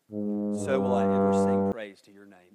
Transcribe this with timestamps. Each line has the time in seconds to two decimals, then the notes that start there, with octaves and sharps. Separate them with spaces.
0.11 G#2
0.57 G2